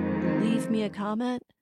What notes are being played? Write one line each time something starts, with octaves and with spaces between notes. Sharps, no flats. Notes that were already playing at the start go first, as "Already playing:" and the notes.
Already playing: F2 D#3 G#3
C4